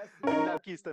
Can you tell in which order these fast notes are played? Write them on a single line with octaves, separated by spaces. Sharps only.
C#4 A#4 D#4